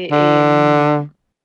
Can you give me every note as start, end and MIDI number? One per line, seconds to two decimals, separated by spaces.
0.12 1.01 50